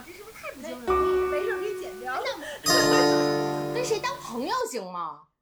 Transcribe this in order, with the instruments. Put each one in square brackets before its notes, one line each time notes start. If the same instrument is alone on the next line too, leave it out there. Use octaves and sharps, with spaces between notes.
[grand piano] F#4 D6
[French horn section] D2 G2 D3 [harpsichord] F4 D#5 D#6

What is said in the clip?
这是不是太不精神了？可以的，没事儿可以剪掉。那我们说跟谁当朋友行吗？